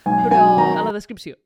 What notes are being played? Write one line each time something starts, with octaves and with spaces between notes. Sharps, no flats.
B1 G#5
F#3 G#5
D#3 A#5